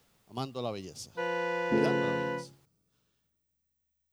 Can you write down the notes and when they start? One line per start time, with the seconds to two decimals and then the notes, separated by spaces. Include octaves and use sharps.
1.17 F3 B4
1.72 C#3 A3 F4